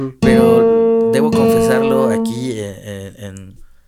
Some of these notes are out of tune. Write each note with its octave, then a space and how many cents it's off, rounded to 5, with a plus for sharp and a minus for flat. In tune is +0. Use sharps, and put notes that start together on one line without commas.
A#3 -40
A#3 -45